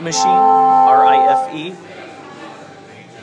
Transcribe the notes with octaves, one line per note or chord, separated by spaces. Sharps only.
C4 A4